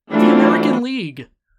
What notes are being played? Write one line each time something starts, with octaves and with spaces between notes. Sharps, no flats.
E3 F#3 A3 C4 D4 F4